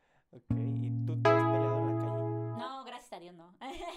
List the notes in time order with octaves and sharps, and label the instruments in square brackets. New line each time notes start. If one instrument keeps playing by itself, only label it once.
[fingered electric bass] A#2 A#3 C#4
[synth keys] E4 G#4